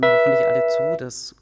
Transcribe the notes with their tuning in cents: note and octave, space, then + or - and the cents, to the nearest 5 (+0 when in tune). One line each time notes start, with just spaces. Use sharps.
B4 -30 E5 +0